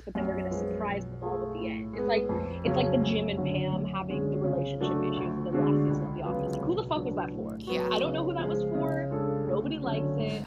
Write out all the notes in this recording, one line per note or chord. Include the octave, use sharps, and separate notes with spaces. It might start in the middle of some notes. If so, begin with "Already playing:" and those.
F#2
F3 G#3 B3
B2
A3 F4 G#4
A2
G#3 B3
F2
C#3 F#3 C#4
F#2
D3 F#3 C#4
F#2
D3 G#3 C#4 F#4
C#3
F#3 A3 D4 F#4
D2
D3 G#3 D4 F#4
C#2
C#3 F#3 B3 F4
B2
F#3 B3 D4
A2
F#3 B3 F#4
C#3
F3 G#3
C#3
G#3 D4 F4 A4
D2
D3 F#3 A3 C#4
G#2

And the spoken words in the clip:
but then we're gonna surprise them all with the end." It's like it's like the Jim and Pam having the relationship issues in the last season of The Office. Like, who the fuck was that for? yeah I don't know who that was for. Nobody likes it.